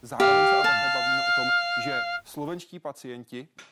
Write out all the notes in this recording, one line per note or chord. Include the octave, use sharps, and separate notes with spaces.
G4 F5
A5